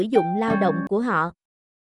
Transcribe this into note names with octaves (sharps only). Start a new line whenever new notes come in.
G5
G3 C#4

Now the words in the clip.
dụng lao động của họ.